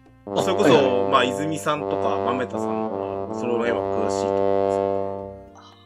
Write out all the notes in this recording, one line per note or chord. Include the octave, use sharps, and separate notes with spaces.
G2
G2
A2
G2
A2
G2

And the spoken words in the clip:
あそれこそ、はいはいまあ、泉さんとか豆田さんの方が、その辺は詳しいと思うんですけど、